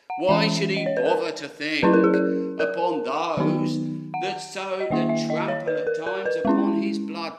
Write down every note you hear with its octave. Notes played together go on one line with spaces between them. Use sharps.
F#5
E3 G#3 C#4 E5
D#5
C#5
B4
A#4
F#3 C#4 E4 B4
A#4
G#4
A#4
A#4
D#3 F#3 B3 D#4
F#5
D#5
D#3 A#3 E4 E5
E5
D#5
C#5
B4
A#4
A#4
B4
G#3 C#4 E4